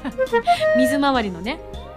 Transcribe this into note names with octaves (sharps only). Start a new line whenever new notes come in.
C5
A#4
F5
D#5